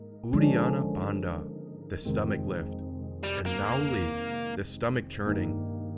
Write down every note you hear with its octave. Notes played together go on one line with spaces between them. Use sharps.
D3 F3 G#3 C#4 D4
G3
A#3